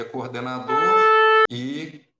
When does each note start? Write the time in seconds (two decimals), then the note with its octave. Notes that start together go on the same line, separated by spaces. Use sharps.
0.69 A4